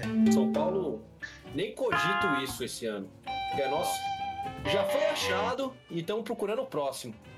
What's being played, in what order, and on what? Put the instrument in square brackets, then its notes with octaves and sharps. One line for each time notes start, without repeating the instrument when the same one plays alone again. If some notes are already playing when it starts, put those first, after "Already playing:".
[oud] A3
G4
D#2
[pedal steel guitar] F4 G#4
[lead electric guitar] G5
[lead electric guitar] G2 [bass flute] D5
[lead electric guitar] F#4 G#4
[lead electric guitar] F#2 [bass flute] B4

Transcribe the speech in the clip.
São Paulo nem cogito isso esse ano. Que é nosso. Já foi achado e estamos procurando o próximo.